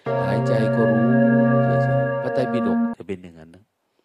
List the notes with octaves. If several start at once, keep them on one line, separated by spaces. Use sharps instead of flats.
C3 A#3 C#5